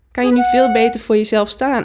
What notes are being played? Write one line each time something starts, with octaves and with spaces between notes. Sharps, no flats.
G#4
B4
F#5